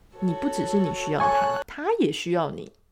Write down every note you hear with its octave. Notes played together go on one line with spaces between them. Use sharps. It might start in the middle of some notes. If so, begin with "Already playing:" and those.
F#4 A4 C#5
A4 C#5 G#5 C#6 F#6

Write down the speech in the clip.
你不只是你需要他，他也需要你。